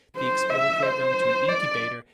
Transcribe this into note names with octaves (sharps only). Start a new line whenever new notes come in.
C5
E5
C5
D5